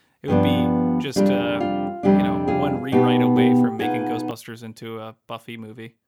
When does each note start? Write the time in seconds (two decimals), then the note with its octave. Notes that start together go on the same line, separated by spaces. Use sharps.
0.28 G2 F3 B3 D4
1.16 F2 C3 G3 D4 F4 G#4
1.60 F4
2.03 F2 C3 G3 D4 G4
2.48 F4 G#4
2.92 B2 B3 D#4 G4
3.36 G4
3.79 B2 B3 D#4 F4 G#4